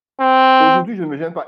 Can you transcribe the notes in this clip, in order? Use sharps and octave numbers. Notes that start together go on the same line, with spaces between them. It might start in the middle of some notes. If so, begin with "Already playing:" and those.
C4